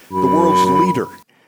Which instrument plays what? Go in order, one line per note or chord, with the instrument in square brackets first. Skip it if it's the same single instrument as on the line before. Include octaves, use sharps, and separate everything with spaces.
[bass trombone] F#2 [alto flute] B5